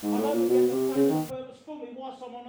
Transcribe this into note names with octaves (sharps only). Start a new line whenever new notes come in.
G#2
A2
A#2
B2
C3
C#3
D#3